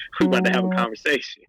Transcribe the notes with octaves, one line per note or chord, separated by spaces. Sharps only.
F#3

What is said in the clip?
we about to have a conversation.